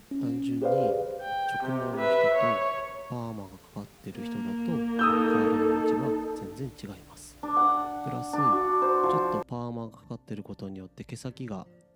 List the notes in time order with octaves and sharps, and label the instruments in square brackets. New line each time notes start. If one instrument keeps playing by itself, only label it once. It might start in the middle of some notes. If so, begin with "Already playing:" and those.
[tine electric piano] C#4
G4 G#4 B4 C5 D5 F5
[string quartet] G5
C3
B4 E5
C#5
[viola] A#3
[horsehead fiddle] D#4 A4 [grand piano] D#6 E6 G6
[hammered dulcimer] D4
F#5
D4
F#4
C5
F3